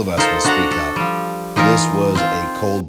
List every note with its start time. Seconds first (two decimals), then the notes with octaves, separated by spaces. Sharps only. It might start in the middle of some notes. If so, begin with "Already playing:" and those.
0.17 D#4 F4 A4 A#4 C5
0.44 D4 F#4 A4 F#5 A#5
0.71 A4
0.96 F3 G3
1.56 E3 D#4 F4 A#4
2.15 C4 F4